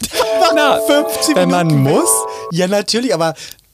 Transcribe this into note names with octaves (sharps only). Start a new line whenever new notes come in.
A4 E5 G#5
C#6
D4 A4
D5 G#5
C5 C#5 G5
G4 A4 B4 C#5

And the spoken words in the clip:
Na, 15 wenn man Minuten weg. muss. Ja, natürlich, aber